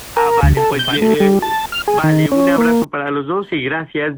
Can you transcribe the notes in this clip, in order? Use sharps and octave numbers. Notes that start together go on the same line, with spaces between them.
A#4
D2
A4
G6
A3
G3
A5
F6
G#4
D#3
C#4
A#3